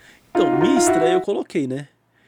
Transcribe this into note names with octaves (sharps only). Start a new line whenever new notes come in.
D#4 F4
F#4
D#4 F4
F4
E4 F#4
F#4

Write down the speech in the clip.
Então, minha estreia eu coloquei, né?